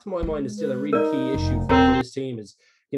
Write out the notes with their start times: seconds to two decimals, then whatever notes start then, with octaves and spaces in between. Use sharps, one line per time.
0.23 G#3
0.58 B4
0.93 D#4 A#4 D5
1.34 F1
1.69 D#1 C4 A#4 C#5 A#5